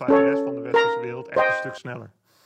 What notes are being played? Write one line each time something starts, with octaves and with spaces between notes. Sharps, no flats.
C#4 A4 C#5
A#4 A#5
C5 D#5 G5